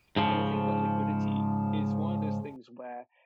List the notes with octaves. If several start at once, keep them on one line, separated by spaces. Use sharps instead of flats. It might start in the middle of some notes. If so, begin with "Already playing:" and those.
G#2 C#3 F3